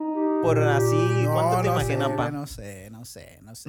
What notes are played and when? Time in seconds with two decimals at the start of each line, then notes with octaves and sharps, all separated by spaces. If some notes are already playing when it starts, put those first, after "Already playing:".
Already playing: D#4
0.15 G4
0.45 A#2
0.73 G4
1.02 A#2
1.31 A#2
1.60 G4
1.89 D4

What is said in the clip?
por así. No, ¿Cuánto te no imaginas, sé, pa? güey, no sé, no sé, no sé.